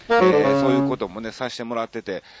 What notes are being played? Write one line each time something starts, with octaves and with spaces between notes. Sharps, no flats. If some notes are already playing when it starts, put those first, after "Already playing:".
A#3
F#3
D3
C#3